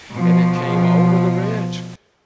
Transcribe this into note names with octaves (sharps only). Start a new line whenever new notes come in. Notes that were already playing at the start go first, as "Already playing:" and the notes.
B2 F3